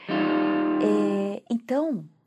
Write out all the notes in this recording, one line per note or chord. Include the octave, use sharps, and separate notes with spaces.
G3 D#4 F4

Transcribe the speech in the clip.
É, então